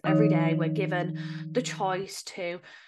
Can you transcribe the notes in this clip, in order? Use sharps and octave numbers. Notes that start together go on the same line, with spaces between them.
D#3 F3 D#4 C#5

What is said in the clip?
Every day we're given the choice to